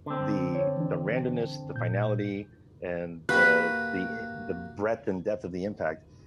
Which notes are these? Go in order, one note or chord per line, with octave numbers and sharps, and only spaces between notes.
D3 C4
C#5
E3 D4
A#2 G6
A#3 F#4 G4 B4 F#6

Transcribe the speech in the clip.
the the randomness, the finality, and the the the breadth and depth of the impact